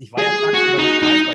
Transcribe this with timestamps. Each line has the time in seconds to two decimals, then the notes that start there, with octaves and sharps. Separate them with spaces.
0.18 G#4
0.54 F#4
0.79 D#4
1.02 D#4